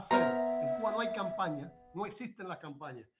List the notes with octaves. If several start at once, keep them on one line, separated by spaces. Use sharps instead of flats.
B3 A#4 C5 E5 A#5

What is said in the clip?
hacer. En Cuba no hay campaña, no existen las campañas.